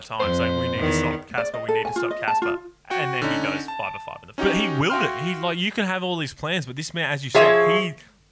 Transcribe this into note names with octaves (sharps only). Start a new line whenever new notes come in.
F2 C5
E2 D#3
D5
D#5
A4
G#5
F4
D#5
A5
F4
F#4 F#5 G5
D3 C#4 D#4
A5
C#4 D#4 F#4 G4
F#4 E5 F5 G5 C6 F6
F3 G#4 C#5 E5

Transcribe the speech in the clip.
time, saying we need to stop Casper, we need to stop Casper, and then he goes five of five in the first. but he willed it. He like you can have all these plans, but this man, as you said, he